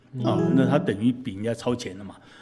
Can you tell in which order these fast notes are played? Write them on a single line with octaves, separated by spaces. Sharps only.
G#3 E4 F#3 E3 G#4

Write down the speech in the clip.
啊。那他等于比人家超前了嘛。